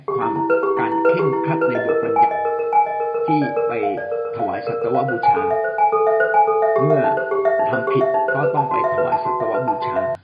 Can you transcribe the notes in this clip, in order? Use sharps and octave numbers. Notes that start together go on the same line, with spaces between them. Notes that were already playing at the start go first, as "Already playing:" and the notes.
G4
E4
E4
B4
G4
E4
E4
B4
G4
E4
E4
B4
D#5
A#4
A#4
G#5
D#5
A#4
A#4
G#5
D#5
A#4
A#4
G#5
D5
A#4
A#4
F5
D5
A#4
A#4
F5
D5
A#4
A#4
F5
C5
G#5
A4
E5
C5
G#5
A4
E5
C5
G#5
A4
E5
G4
E5
D#4
C5
G4
E5
D#4
C5
G4
E5
D#4
C5
B4
A5
F#4
E5
B4
A5
F#4
E5
B4
A5
F#4
E5